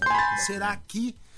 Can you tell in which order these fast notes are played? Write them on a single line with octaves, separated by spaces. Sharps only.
G6 C6 G#5 B5 A6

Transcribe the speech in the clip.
Será aqui,